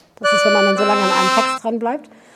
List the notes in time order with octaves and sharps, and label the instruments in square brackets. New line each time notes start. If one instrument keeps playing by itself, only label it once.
[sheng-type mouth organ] D5 F#6
[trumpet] C4 [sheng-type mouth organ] E6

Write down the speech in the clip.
Das ist, wenn man dann so lange an einem Text dran bleibt.